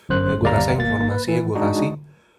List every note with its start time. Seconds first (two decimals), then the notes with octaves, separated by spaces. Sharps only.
0.09 G1 F#2 C5 F#6
0.42 G1 D#2 G3 D5 F5 A#5
0.77 G#1 A#3 A6
1.11 B4
1.28 E3
1.55 G#3 D4 D#4 F#4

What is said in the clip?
Ya gue rasa informasinya gue kasih